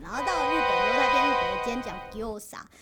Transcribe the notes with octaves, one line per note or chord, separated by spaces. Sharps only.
B4 C5 D#5 F#5 G5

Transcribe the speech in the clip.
然后到了日本之后，它变日本的煎饺 gyoza。